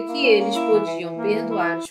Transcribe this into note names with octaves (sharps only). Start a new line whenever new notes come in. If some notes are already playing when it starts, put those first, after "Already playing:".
Already playing: E4
A#3
C#4
A#3
E4
E3
E3
E3
A#3
E3
E4
E3